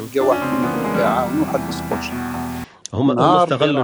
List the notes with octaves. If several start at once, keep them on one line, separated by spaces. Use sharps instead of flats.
F2 D4
C#4
C#3 C4
C4
E3 B3
A#3
F2 G#3
G3
E2 G3
C3
E3
E2
E2
B2
E2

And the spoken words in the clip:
لقى واحد كيما يقول لك عاونوا حل السكوتش. هم هم استغلوا.